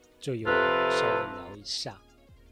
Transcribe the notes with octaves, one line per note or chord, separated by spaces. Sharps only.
F2 C3 F4 A4 B4